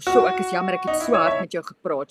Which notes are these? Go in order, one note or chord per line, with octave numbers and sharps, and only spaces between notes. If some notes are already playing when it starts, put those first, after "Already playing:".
F#4
D#4
E4
C#5
E5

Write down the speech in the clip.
Sjoe, ek is jammer ek het so hard met jou gepraat.